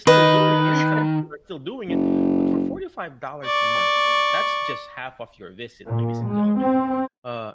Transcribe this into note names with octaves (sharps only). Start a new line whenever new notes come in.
D#3 B4 D#5
F#1
D5 C#6
A#2
G#3
C4